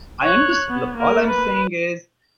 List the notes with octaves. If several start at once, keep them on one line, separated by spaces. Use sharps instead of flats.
C#5 F#6
B3
A#3 A#4
B4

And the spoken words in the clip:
I understand. Look, all I'm saying is